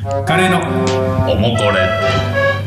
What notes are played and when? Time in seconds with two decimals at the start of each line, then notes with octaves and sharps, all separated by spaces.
0.03 C#3
0.27 F#4
0.63 C3
1.55 E5
2.33 C#5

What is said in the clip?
カレーの。おもこれ。